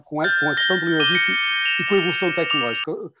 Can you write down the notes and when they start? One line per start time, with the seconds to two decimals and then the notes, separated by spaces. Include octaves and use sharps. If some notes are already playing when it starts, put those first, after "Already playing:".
0.24 F6 G6 A6
0.57 G6 A#6 G7
1.00 D6 D#7 G7
1.15 A#6 C#7
1.65 E7 F7
2.50 D6 F7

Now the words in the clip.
com a, com a questão do livre-arbítrio e com a evolução tecnológica.